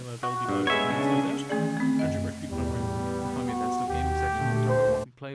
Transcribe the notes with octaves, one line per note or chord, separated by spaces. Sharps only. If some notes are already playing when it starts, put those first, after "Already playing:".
F#4
G2
G#3 B3 C#5 E5
C#3 C#4 D4
D#3 E3 A3 C#4 G#4 D5
A3 C4
F#2 D#5
E2 A2 G3
B3
F#4
D#2 G4
D2 A#2 A3
C5